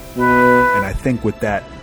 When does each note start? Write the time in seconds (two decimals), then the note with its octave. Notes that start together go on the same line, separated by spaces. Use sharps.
0.17 B2 B4